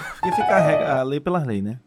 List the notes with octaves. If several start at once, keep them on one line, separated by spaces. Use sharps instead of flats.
A5
G#5
F#5
E5
D#5
D5
D#5